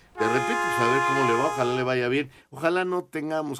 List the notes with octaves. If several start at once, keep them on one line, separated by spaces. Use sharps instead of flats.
F4 G#4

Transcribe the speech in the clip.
te repito, pues a ver cómo le va, ojalá le vaya bien, ojalá no tengamos